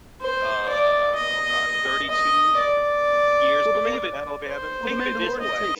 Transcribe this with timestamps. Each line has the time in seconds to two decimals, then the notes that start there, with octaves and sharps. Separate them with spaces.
0.21 C5
0.68 D5
1.16 D#5
2.10 D#5
2.57 D5
4.46 C5
5.41 D#5